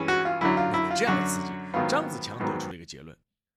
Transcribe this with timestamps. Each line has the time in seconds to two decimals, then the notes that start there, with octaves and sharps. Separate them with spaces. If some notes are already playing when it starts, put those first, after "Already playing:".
Already playing: G2 E3 G#3 C#4
0.08 F#4
0.25 F4
0.41 F#2 D3 F#3 E4
0.57 F4
0.74 E4
0.91 F4
1.07 F#2 D3 F#3 F#4
1.74 G#2 D#3 F#3 B3 F4
2.40 G#2 D#3 F#3 B3